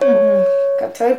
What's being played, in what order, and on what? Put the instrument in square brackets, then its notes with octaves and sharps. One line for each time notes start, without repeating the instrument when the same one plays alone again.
[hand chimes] C#5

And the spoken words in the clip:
po, Ujú. ¿Cachai?